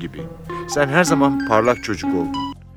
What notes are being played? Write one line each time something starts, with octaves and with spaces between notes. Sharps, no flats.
E3
F4
G5
C#4
G6
C#7
C#4
B5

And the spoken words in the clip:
gibi. Sen her zaman parlak çocuk oldun.